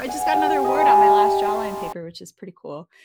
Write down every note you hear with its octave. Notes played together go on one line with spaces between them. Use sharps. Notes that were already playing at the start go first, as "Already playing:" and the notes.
F#5 G#5
G3 F5 G5
D#5 G#5 A#5 B5
G4 F5 A5
C6